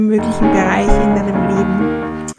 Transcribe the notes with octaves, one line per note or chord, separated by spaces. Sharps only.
F1
D#2 D#3 C#4 G#4
C#2
C#3 G#3 C#4 G#4
F1
D#2 C#3
D#2
D#3 A#3
D#2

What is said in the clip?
möglichen Bereiche in deinem Leben